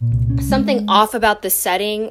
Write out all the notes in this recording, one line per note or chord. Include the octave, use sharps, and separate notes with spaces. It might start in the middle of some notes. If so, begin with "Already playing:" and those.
Already playing: A#2
C2
C#4
G#3